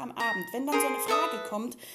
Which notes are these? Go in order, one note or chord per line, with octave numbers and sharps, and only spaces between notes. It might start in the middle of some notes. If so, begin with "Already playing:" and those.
A#5
G#4 A#4 C5
A4 B4 E5 D#6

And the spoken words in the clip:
am Abend, wenn dann so eine Frage kommt,